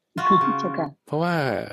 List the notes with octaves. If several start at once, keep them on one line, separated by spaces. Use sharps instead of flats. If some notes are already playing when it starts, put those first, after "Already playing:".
F4 F#4
C#3